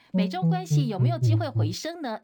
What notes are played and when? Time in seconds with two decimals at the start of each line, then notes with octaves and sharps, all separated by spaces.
0.14 F#3
0.42 E3
0.70 D3
0.99 B2
1.21 B2
1.27 A2
1.55 A2